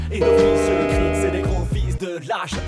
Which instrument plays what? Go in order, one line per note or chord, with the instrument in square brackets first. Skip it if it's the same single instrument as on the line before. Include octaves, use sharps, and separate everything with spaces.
[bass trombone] G2 [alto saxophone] G#3 [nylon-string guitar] A#4 B4 [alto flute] E5